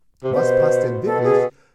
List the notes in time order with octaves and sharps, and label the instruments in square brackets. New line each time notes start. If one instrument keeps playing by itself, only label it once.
[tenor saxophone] C3
[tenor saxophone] B2 [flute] C5
[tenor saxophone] B2 [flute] A4
[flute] G#4